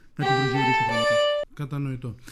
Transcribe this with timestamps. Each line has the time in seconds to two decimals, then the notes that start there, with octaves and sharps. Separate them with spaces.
0.21 G4
0.55 A4
0.90 D5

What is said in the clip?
να την προσδιορίσω χρονικά. κατανοητό.